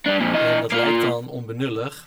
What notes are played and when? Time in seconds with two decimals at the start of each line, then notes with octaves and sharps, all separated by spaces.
0.06 G3 D4
0.20 F2 A#2
0.34 E3 D#5
0.72 A#3 F4